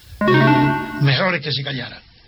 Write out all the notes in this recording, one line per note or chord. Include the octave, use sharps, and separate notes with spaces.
G#3
F#4
D#4
A3
D4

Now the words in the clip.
eh, mejor es que se callara,